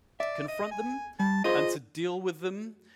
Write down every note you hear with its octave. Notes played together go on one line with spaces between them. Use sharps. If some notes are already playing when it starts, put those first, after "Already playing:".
D5 E5
D#5
G#5
G3 A5
F4 G#4 C5 D#5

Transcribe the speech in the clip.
confront them and to deal with them